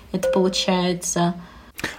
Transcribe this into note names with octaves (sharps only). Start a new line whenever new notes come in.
C5